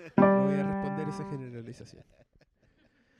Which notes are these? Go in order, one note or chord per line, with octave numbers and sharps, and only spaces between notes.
G3 D5